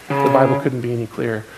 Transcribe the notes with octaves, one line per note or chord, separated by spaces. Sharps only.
C#3